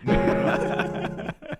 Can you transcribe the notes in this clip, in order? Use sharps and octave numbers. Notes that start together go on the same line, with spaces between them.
D2 F3 G#3 G#4 A#4 C#5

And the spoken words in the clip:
No, no, no.